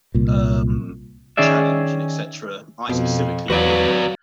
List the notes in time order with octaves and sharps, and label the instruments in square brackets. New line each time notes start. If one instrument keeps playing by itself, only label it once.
[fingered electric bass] C2 A#2
[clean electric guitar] D#3 C#4 G#4 D5 E5
[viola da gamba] F2 [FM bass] B2
[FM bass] E2 [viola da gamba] F#3 [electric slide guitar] F#4 D5 F5 [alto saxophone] B4